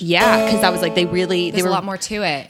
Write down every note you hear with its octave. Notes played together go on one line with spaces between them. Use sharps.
A3 C#4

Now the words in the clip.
yeah because I was like they really There's they were a lot more to it.